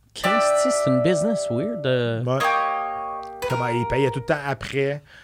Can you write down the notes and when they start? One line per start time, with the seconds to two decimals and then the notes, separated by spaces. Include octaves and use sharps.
0.23 D4 G4 D5 E5
2.40 A#3 D#4 G4 C#5 D#5
3.42 B4
3.50 A#4